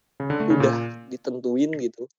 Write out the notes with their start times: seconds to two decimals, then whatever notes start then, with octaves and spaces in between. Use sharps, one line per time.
0.20 C#3
0.30 D3
0.40 A3
0.50 C#3
0.60 A#2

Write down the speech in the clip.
udah ditentuin gitu.